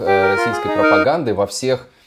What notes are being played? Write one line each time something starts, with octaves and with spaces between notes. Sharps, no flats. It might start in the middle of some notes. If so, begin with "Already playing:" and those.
G4
A#4
F4
G#4
D#4
A#4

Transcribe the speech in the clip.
э, российской пропаганды во всех